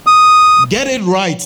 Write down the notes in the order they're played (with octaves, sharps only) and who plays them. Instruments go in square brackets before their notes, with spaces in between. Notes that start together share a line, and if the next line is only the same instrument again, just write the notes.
[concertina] D#6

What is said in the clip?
Get it right.